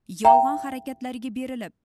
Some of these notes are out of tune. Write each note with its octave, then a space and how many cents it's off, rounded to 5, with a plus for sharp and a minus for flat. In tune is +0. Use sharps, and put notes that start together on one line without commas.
E5 +35 G5 +0 A#5 +0